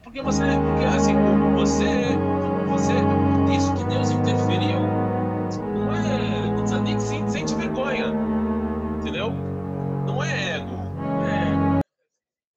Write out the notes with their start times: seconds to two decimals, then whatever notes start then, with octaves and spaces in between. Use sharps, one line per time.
0.22 D#2 D#3 G#3 C#4
2.01 F#1 F#2 D#3 G#3 C#4
3.80 G#2 D#3 F#3 B3
5.59 A1 A2 G#3 B3
7.37 D#2 D#3 A3
9.16 F#1 F#2 C#3
10.95 F#1 F#2 E3 G#3 C#4